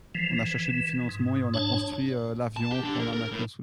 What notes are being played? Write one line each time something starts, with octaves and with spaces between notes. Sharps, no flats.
E3 F3
E3
G#2
G#2 D4 C#5 A5
A5
G4
D3
A#4
A#4
A2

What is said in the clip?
on a cherché du financement et on a construit euh, l'avion qu'on a maintenant sous